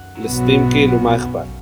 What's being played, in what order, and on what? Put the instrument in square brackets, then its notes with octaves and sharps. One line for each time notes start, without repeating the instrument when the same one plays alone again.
[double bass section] B1 G#2 F#3 [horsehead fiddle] B3 F#4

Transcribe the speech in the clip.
לסטים כאילו, מה אכפת?